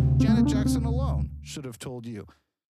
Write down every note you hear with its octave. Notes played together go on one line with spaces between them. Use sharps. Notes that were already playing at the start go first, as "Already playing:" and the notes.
Already playing: D2 C3
C4
A3
A#3
D4
C4
C4